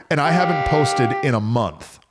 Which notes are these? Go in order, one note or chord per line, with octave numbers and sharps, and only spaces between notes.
G4 F5